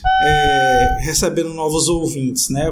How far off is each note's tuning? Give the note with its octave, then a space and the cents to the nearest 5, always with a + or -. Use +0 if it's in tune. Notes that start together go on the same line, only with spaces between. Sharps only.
F#5 +45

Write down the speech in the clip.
é, recebendo novos ouvintes, né?